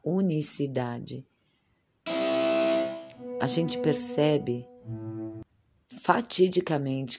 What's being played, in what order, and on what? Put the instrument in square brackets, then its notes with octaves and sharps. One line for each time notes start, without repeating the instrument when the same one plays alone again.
[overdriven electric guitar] C4 E4
[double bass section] B3
A2